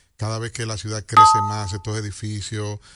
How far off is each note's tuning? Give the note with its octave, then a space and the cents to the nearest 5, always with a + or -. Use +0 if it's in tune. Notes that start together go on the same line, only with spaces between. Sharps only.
A5 +0 D#6 +20